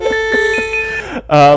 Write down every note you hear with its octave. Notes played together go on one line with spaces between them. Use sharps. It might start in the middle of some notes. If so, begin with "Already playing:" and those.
Already playing: A4
A6
A6
D#7
D#7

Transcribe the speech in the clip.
oh